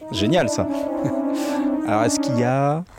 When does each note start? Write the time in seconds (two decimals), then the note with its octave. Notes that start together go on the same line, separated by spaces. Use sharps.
0.01 D#4
0.11 E4
0.22 D#4
0.44 D4
0.65 C#4
0.79 C#4
0.88 C4
1.15 C#4
1.45 D4
1.74 D#4
1.90 C#4
1.95 D4
2.18 C#4